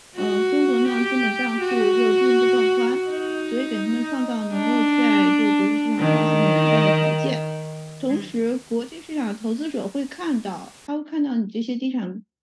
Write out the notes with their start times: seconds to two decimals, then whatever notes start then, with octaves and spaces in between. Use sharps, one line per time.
0.16 F#4
0.88 G4
1.61 F#4
3.07 D#4
4.53 D4
5.99 D#3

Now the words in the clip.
呃，中国呢，资本账户又进一步放宽。所以给他们创造能够在这个国际市场发行美元债的条件，同时国际市场投资者会看到，他会看到你这些地产